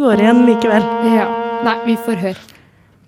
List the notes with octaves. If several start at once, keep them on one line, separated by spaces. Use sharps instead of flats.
A3 A#3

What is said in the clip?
går igjen likevel. Ja. Nei, vi får høre.